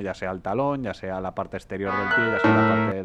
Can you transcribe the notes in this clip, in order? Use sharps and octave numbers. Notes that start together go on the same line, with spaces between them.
C#3 B3
A#4 E5 F#6
A2